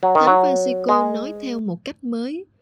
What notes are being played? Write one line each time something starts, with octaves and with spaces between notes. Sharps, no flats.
F#3
D#3
F#3
G#3